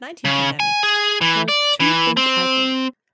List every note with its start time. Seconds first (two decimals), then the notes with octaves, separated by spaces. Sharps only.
0.25 C#3
0.60 G#5
0.83 G#4
1.21 E3
1.49 D5
1.80 E3
2.17 C4